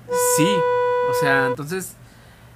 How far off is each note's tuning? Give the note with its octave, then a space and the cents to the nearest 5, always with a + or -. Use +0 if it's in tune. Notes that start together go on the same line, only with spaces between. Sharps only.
B4 +0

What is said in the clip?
Sí, o sea, entonces